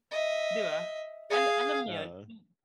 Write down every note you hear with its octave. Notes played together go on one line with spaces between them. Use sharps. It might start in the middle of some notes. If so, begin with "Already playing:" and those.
D#5 E5
G#4 F5